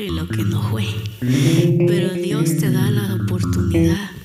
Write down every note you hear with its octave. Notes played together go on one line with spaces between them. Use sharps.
E2
F2
A2
G2
B2
C3
D3
E3
F3
F3
F3
G3
F3
D3
E3
D3
B2
A2
A2
A2
G2
F2
G2
E3